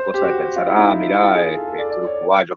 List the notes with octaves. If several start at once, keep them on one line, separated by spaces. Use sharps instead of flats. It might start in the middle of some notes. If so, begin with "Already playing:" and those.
Already playing: C5
G4
F#4
F4
E4
D#4
E4
F4
G#4
G#4
A4
A4
D5
D5
C#5